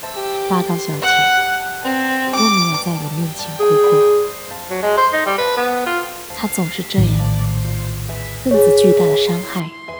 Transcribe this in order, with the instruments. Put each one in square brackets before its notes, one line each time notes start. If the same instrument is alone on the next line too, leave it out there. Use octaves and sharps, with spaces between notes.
[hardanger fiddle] G4
F#5
C4
D6
[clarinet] G#4
[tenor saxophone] F#3
G#3
C5
D#4
G3
B4
B3
F4
[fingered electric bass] A#1 A2 D#3
[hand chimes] G#4 C#5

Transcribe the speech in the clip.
霸道小姐都没有在我面前哭过。她总是这样，分子巨大的伤害